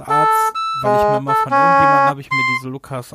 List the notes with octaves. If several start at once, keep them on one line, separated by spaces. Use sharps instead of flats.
A4
E6
G#3
A4
C#4
C6